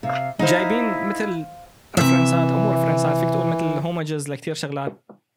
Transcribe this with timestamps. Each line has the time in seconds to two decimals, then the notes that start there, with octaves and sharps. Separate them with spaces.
0.03 C3 F5
0.39 D#4 E4 C5 F5 G#5
1.97 C3 E3 E5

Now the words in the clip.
جايبين مثل reference ات أو مو reference ات فيك تقول مثل homages لكثير شغلات